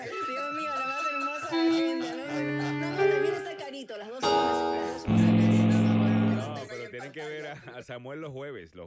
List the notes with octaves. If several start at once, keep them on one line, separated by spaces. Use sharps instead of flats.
E6
E4
C#3 D4
G4 G#4
E2 G#4 A#4 A#5
A2 F3